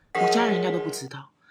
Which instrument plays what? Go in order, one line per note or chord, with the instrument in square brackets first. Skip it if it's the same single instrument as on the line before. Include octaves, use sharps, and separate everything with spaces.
[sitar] F#2 F3 G#3 [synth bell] G#4 A#4 B6 [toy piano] F#5